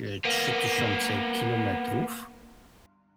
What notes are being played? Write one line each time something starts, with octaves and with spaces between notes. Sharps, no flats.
A#3 B3